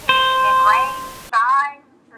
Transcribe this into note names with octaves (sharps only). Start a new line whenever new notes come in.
C5